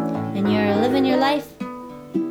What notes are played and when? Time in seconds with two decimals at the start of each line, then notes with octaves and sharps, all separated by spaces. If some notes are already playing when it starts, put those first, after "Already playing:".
Already playing: E3
0.15 A2
0.45 G#2 F#4
0.68 G4
0.75 D#3
0.91 F#4
1.09 D4
1.14 D#4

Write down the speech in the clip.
and you're living your life